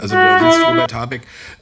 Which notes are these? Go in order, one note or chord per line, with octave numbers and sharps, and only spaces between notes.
F#4
E4